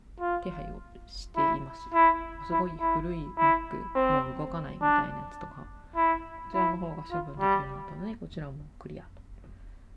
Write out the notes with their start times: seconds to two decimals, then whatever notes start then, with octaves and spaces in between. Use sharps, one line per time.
0.20 F4
1.36 E4
1.94 E4
2.51 E4
2.79 E4
3.38 E4
3.95 C4
4.81 D4
5.96 E4
6.54 E4
7.11 F4
7.40 G3